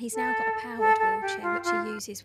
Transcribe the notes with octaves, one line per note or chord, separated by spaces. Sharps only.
A4
A4
A4
G4
F4
F4